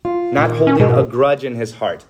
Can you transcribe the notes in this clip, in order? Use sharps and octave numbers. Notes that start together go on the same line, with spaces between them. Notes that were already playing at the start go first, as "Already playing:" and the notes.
F4
A#2 D#3 A#3
C#4
G#2 B2 G#3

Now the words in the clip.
Not holding a grudge in his heart.